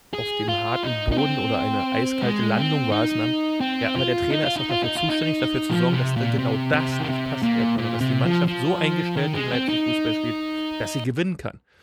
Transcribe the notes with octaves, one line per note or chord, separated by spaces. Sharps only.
G#4
F4
D#4
D#4
C4
G#3
C4
D#4
C4
F4
D#4
F4
D#4
F4
D#4
F4
D#4
F3
C3
A#2
C3
C3
D#3
C3
A#2
A#2
C3
F3
F3
D#3
G#3
C4
D#4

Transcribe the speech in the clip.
auf dem harten Boden oder eine eiskalte Landung es. Ja, aber der Trainer ist doch dafür zuständig, dafür zu sorgen, dass genau das nicht passiert, sondern dass die Mannschaft so eingestellt gegen Leipzig Fußball spielt, dass sie gewinnen kann.